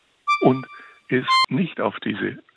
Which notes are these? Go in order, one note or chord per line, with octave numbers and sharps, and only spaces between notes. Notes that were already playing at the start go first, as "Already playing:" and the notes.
D6
C6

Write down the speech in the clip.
und ist nicht auf diese